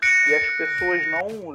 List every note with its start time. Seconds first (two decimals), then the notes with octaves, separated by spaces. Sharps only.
0.02 F#6 A#6 C#7 D7